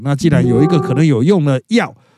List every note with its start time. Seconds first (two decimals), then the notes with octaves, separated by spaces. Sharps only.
0.21 A3
0.32 F3
0.44 F#4
0.55 G4